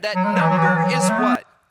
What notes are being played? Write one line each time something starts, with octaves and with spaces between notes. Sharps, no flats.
F#3
G#3
F#3
E3
F#3
E3
F#3
E3
F#3
E3
F#3
A3
B3